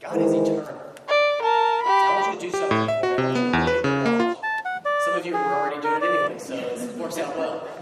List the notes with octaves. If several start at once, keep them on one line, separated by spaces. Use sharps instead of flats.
D#3 E3 G#3 E4 A#4 C5
D5
A#4 A5
G4 B5
G4
A2
E5
F#4
C3
B3
E2
B4
C#3
A#3
F4
A5
F#5
D5
G#4
A#4
D5